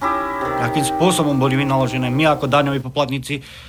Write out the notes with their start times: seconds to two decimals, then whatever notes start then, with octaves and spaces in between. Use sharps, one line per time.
0.01 C#4 D#4 E4 G4
0.41 C3 D#3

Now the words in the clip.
Akým spôsobom boli vynaložené. My ako daňoví poplatníci